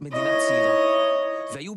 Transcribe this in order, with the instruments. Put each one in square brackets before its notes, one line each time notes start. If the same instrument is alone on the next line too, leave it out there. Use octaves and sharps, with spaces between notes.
[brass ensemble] D#4 E4 C#5 [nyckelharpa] D#5